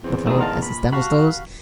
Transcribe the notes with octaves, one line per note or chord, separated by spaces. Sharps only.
E2 C4
D#3 A3 D#4 G#4 D5
A#4 D#5 F5 F#5 A5 C6
A#2 B5
F#4 G4 F5 F#5 A5 B5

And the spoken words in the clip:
Por favor, asistamos todos